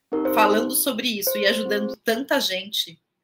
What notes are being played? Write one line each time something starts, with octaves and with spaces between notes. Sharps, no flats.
C4 D#4 G4 A#4
C5
C5
C4 F4 G#4